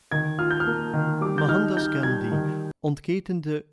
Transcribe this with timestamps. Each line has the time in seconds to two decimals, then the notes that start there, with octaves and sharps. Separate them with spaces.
0.11 D#3 G#6
0.38 F4 F6
0.51 G6
0.60 F6
0.67 A#3
0.93 D#3
1.21 G3 D6
1.38 G6
1.48 D#4 F6
1.77 D#4 G6
2.03 G3 G#6
2.32 D#3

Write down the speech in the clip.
Mohandas Gandhi ontketende